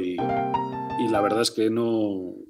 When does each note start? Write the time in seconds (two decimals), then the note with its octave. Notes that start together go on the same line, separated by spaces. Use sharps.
0.18 C3 G3 A#3 G5
0.29 F5
0.36 G5
0.54 A#5
0.72 A5
0.90 A5
1.14 G5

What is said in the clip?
Y, y, la verdad es que no,